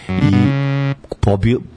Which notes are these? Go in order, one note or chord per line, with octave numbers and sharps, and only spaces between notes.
F#2
D3
B2
C#3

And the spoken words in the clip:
i pobi,